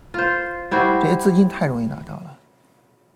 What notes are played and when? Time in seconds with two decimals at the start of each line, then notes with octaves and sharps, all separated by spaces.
0.14 F4 C5
0.71 G3 E4 F#4 C5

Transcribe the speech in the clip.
这些资金太容易拿到了。